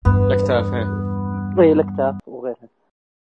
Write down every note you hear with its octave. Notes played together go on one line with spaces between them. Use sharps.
E2 G2 B3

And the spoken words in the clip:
الأكتاف اي إيه، الأكتاف وغيرها.